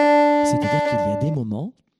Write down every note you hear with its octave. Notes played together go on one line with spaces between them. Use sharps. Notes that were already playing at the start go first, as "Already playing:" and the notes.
Already playing: D4
D4